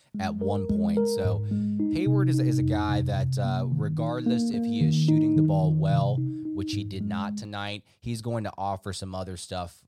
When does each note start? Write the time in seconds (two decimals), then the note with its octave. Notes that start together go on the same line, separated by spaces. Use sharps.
0.15 G#3
0.41 A#4
0.69 G#3
0.97 A#4
1.25 G#2
1.52 G#3
1.80 D#4
2.06 C3
2.34 D#4
2.61 F2
2.89 C3
3.16 C3
3.44 A#3
3.72 D#3
3.98 D#4
4.26 A#3
4.54 A#3
4.81 D#3
5.09 D#4
5.37 D#3
5.63 D#3
5.90 C3
6.18 D#4
6.45 D#4
6.73 G#2
7.01 G#3